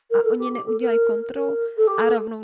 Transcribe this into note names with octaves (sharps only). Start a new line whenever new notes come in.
A#4
A4
G4
G4
A4
A#4
A#4
A4
G4
A4